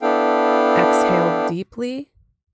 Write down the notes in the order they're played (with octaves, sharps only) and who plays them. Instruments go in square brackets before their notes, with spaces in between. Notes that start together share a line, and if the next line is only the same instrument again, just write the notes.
[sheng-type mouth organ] B3 D4 E4 A4 F5 G5